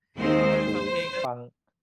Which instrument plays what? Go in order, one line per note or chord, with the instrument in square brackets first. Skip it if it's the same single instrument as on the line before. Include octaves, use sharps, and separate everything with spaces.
[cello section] D#2 D#3 G#3 C4 C5